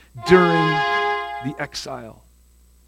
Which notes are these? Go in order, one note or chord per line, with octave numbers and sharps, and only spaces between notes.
F4 G#4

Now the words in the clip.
during the exile.